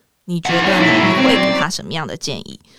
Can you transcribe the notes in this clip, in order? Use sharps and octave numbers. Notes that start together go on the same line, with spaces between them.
E4 F#5
D#4 C#5
A#2 E4
F#3
C4
D5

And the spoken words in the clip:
你觉得你会给他什么样的建议？